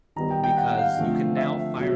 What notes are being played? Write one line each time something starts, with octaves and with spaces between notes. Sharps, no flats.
D#3 G3 B3 A#5
G5
G5
F#5
F5
D3 F3 A3 C4
E5
B2 F#3